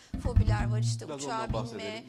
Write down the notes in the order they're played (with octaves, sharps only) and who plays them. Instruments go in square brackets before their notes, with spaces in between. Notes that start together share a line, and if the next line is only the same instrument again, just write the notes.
[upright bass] F2
F#2
G2
A2
A#2
B2